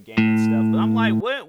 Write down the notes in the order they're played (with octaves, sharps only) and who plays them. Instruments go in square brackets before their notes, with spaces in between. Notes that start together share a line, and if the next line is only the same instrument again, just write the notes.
[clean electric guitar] A2